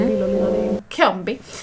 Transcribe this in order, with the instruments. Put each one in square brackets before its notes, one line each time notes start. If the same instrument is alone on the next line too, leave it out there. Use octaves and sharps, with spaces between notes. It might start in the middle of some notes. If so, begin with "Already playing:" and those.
Already playing: [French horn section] C5
G#2 F#3 A3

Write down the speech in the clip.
Mm. Lilla och lilla, det är en kombi.